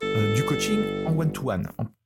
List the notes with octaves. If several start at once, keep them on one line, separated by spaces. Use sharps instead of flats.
G1 A4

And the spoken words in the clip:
du coaching en one-to-one, -one,